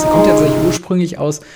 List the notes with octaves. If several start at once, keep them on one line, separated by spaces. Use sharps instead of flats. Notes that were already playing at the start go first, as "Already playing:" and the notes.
Already playing: F3 D#4
G#3
C#4
C3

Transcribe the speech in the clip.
Sie kommt ja tatsächlich ursprünglich aus